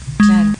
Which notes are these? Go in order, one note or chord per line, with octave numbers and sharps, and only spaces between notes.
G#3